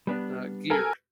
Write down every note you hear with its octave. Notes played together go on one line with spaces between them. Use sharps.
G3 B3 D4
A4 A#4 G#5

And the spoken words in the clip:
uh, Gear.